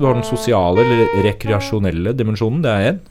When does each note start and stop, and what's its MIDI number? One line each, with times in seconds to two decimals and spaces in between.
0.03 0.47 57
0.76 1.29 70
1.46 1.74 61